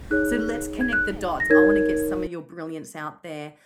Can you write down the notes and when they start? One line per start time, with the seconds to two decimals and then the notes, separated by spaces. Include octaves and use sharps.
0.11 D#4 G#4 C#5 F#6
0.81 G#6
0.93 F#6
1.40 A#6
1.50 D#4 A#4 C#5 G#6